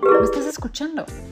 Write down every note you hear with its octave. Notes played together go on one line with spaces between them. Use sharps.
E4 G4 G#4 B4 D5